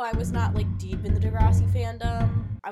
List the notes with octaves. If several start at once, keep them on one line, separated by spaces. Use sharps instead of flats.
F2
F#2
F#2
F#2
F#2
F2
F#2
F#2
G#2